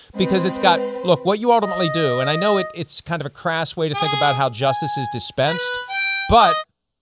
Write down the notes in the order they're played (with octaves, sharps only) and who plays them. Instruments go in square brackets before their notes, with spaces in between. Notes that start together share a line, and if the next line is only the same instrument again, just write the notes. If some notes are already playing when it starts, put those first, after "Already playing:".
[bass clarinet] G#3 [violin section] C4 B4 C5
[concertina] D#5
[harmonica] G#4
G#5
B4
G5
D#5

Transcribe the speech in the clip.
because it's got look what you ultimately do. And I know it, it's kind of a crass way to think about how justice is dispensed, but